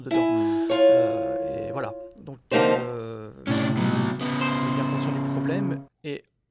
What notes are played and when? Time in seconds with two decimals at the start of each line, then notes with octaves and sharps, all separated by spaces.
0.11 E4 G#5
0.69 F4 C#5
2.51 D3 F3 A#3 D#4 G4 C5
3.47 A2 C3 C#4 D4
3.77 B2 F#3
4.21 C#3 B3
4.41 C5